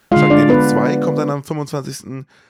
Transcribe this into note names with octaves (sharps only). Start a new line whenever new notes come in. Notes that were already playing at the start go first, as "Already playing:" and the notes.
D3 G#3 F4 F5
D4 D5
B3 B4